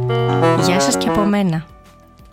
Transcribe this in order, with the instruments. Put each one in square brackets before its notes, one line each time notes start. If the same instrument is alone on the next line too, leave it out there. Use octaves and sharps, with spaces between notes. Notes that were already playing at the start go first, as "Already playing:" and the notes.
Already playing: [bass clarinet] B2
[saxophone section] A#3
F#2
E3
F#2
C#3
F#2
E3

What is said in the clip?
Γεια σας και από μένα.